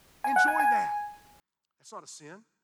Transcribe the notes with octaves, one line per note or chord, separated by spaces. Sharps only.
G#5
F#5
G#5
G#5